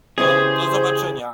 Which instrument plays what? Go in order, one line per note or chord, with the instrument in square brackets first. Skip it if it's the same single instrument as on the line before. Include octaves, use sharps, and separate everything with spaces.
[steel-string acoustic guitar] C#3 E3 G4 [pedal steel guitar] G#4 [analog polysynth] C5